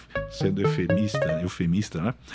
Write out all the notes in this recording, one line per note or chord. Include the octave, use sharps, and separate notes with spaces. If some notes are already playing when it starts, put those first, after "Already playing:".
G#1 C#5
D#3
D#3 A4
G#2 C#5
C#3 D#5
C#5
D#5